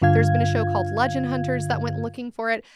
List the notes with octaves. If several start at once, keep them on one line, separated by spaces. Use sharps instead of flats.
G2 D3 F4 F5 G#6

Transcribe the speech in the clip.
There's been a show called Legend Hunters that went looking for it.